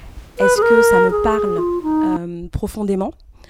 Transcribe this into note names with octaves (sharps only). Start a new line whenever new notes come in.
B4
G#4
A#4
G#4
F4
D#4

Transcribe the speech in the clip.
est-ce que ça me parle euh, profondément